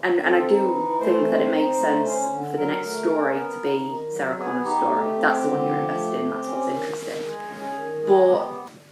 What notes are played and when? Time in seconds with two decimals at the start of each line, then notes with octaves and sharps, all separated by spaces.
0.23 C4 A4
0.49 D#4
0.62 B4
0.75 E3
1.00 A3 C5
1.27 C4
1.53 D#4
1.79 A3
2.04 C#4
2.31 D3
2.57 F#3 A#4
2.83 A3
3.09 C#4
3.34 B3
3.61 D#4
3.86 D#3
4.12 F#3
4.38 B3 G#4
4.65 D#4 G4
4.90 A3 G4
5.17 C4
5.42 D3
5.68 F3
5.93 A3
6.19 C4
6.46 C#4
6.72 D#3
6.98 D#3
7.23 G#3 G#4
7.49 C#4
7.62 G#4
7.76 D#3
8.02 G#3 G#4
8.27 B3 G4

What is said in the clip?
and and I do think that it makes sense for the next story to be Sarah Connor's story. That's the one you're invested in. That's what's interesting. But